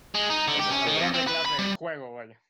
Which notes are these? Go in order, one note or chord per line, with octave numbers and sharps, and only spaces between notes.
G#3
D#4
D3
G4
C#4
D#3
F2
C4
B4
B5
G3